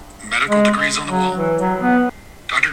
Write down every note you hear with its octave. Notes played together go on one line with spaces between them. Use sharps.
G#3
F#3
E3
F#3
B3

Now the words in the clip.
medical degrees on the wall. Dr.